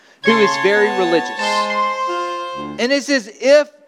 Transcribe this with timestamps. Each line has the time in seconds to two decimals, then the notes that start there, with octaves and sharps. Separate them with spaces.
0.24 C#3 C#5 A5 C6 C#6 G#6
0.75 B3
1.39 G#3 C5 A5 C6
1.70 C6
2.08 F4
2.54 D2